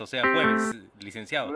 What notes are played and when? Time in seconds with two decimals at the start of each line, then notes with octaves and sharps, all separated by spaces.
0.24 C4 G4
0.44 A3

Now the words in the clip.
o sea jueves, licenciado.